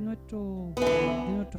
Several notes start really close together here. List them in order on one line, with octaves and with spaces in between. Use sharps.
B3 E3 D3